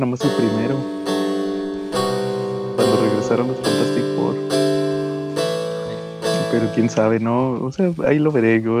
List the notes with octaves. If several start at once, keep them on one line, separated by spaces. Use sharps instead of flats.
G2 F#3 A3
G2 F#3 A3
C2 B2 G3 C4 F#4
C2 B2 G3 C4 F#4
D3 G3 C4 E4 G4
D3 G3 C4 E4 G4
A2 E3 A3 E4
A2 E3 A3 E4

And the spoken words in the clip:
nomás el primero. Cuando regresaron los Fantastic Four. Pero quién sabe, ¿no? O sea, ahí lo veré. Yo,